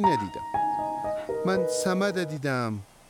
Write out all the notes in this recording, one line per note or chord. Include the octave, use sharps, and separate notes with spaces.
A#5
G#5
D#5
D#5
A#4
B4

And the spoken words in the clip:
ندیدم. من سمد دیدم